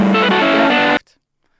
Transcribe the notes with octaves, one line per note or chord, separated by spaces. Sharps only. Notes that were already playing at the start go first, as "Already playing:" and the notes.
Already playing: A2 G3
A4
B4
F#4 A4
C#4 E4
B3 D4